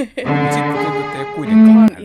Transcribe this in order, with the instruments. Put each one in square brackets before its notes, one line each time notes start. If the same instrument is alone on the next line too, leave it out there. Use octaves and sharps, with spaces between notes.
[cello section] D3
G#4
A3